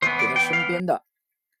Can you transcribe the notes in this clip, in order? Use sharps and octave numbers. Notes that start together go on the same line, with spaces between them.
E3 B3 C5
D5
G5
F5